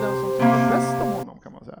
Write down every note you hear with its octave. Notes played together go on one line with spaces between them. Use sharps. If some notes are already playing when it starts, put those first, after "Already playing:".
Already playing: C3 C5
C3 A#3